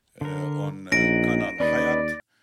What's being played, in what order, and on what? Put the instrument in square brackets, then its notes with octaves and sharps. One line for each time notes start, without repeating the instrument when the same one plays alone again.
[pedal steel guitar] D3 A#4
[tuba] A#1 [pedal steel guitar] C#4 D#4 F#5 [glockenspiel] A#6 D7
[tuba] D#2 [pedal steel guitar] C#4 B4 D#5 [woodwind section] D5